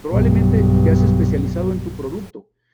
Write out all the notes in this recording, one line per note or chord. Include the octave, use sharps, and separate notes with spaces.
B1 G2